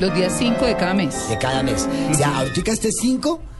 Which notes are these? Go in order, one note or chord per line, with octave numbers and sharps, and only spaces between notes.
D#3 F3 A#3 D4 D#5 D#6
F#3 A3 C4 C5 C#5 E5
D2 A2 C4 G4 A#6
A3 C4 C#4
E6
D#6 A6 A#6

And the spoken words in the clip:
Los días 5 de cada mes. De cada mes. O sea, ahorita este 5